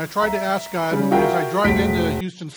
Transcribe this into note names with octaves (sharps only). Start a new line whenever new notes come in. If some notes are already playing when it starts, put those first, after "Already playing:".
E5 A#5
C#3 G3
F4 F#4 G#4 A#4 E5 G5
E1 A2 B6 D7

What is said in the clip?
I tried to ask God, as I drive into Houston's